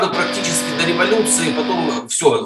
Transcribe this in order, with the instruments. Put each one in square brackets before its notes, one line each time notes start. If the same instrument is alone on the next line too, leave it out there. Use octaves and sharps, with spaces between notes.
[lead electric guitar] B3 D4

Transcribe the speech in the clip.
вот практически до революции, потом все,